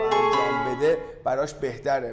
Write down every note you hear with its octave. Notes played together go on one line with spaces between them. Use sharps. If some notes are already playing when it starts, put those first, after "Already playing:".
Already playing: A3
G#4 C#6
C#4 B5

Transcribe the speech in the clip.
انجام بده براش بهتره.